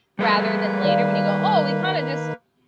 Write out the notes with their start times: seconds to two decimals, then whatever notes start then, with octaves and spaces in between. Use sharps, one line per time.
0.19 G3 A#3 G#4 A4 B4
0.84 D#3 D5 F5